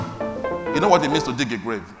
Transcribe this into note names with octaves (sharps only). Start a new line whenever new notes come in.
A3 D5
C4
C5
F3
A2 B4
A#4
A3 B4
C4
G3 A4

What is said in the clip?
You know what it means to dig a grave?